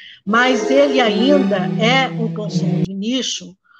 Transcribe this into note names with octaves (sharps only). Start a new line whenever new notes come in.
E4 G#4 A4 C5 F5 A#5
G3 F#4 G4 F#5 A5 D#6
E3
D#3 F3 F#3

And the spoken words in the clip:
mas ele ainda é um consumo de nicho,